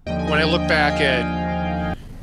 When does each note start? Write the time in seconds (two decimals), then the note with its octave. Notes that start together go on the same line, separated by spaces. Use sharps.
0.06 D#2 D3 F3 D#5 G5
0.19 G#5
0.27 D#5 G5
0.48 D#5 G5
0.64 G5
0.69 F5 G#5
0.81 G#5
0.90 D#5 G5